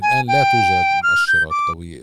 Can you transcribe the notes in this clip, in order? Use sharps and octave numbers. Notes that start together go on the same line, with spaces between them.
G#5
G5
F6
G6
D6